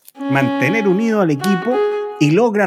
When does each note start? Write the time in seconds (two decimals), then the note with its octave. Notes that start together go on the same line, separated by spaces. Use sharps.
0.18 C#4
1.41 F#4
1.72 G#4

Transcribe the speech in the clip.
mantener unido al equipo y logra